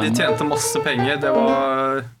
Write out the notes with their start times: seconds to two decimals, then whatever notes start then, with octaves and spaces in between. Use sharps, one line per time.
0.16 D#4
0.28 A4
0.40 A4
0.52 A4
0.63 A#4
0.75 A4
0.99 G4
1.23 D#4
1.35 A#3
1.47 C4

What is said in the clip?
De tjente masse penger. Det var